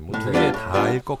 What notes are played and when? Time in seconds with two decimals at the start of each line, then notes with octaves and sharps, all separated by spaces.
0.14 A2
0.34 G3 B3 D4 F4
0.54 A2
0.74 G3 B3 D4 F4